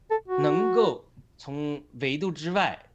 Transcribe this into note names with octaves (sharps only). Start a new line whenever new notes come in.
A4
F#4